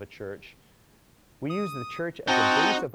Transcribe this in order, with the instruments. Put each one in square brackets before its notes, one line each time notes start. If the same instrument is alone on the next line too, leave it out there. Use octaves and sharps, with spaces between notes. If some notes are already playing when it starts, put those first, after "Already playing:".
[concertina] D#6
[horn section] C4 F#4 [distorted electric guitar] D#4 D#5 [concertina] G5 A5